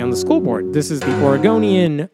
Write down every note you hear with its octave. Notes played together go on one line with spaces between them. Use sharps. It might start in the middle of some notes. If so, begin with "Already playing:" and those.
Already playing: F#2
F#2
G#2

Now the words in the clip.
on the school board. This is the Oregonian.